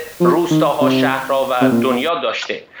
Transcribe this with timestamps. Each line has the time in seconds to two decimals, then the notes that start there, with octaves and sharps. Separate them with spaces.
0.20 F3
0.51 D#3
0.81 C3
1.61 C3
1.72 A#2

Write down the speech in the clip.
روستاها شهرها و دنیا داشته.